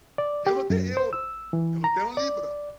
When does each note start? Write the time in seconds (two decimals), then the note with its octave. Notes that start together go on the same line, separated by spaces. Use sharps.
0.18 D5
0.47 G4
0.70 F#2
0.97 C5
1.13 E6
1.53 E3
1.84 A#5
2.17 D5